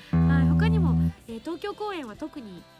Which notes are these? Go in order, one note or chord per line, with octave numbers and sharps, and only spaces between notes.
E2